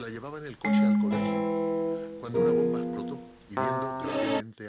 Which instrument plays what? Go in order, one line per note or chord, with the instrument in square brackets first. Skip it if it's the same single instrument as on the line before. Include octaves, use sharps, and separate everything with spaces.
[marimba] G#3 [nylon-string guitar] C#4
[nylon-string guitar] E3 C4 E4
F3 B3 F4 G#4 A#4
[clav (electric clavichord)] C3
[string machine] C#4 D#4 A4